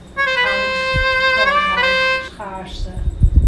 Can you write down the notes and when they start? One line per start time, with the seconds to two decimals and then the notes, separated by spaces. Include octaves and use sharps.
0.17 C#5
0.26 C5
0.36 B4
0.46 C5
1.46 C#5
1.50 D5
1.77 B4
1.83 C5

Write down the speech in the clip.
angst, verkrantheid, schaarste.